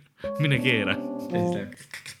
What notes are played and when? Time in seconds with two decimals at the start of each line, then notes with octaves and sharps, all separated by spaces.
0.24 G#3 C#5
0.55 C3 B3 C#4 D4
1.31 F3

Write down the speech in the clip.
mine keera. ja siis läheb.